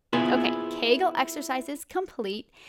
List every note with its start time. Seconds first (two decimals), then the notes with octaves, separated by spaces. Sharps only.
0.13 B3 E4 F4 G#4 B4 C5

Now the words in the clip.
Okay, Kegel exercises complete.